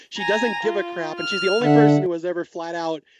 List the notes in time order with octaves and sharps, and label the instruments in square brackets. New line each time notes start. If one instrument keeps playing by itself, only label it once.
[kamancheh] G#5 A#5
F4
F6
[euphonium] D3 [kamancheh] E5 F#5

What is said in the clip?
She doesn't give a crap, and she's the only person who has ever flat out